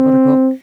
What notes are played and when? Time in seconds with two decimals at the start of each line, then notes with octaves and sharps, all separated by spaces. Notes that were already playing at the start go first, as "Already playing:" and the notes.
Already playing: C4